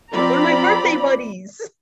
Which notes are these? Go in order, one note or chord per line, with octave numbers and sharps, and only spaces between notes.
F3 C4 D5 A#5 B5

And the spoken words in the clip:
one of my birthday buddies.